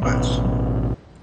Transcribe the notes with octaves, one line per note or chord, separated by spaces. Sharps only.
A1 B2